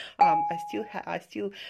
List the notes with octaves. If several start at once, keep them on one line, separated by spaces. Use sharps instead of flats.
G#5